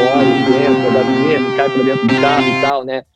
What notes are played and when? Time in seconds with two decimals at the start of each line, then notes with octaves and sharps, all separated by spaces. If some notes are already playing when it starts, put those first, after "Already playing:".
Already playing: C3 G4
0.14 C3
0.19 A#2 C#3
0.46 C3
0.67 C3
0.87 A#2
1.07 C3
2.09 C3 G4
2.18 F4
2.28 D#4
2.36 C3 F4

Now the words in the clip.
óleo ali dentro, a gasolina e cai para dentro do carro e tal, né?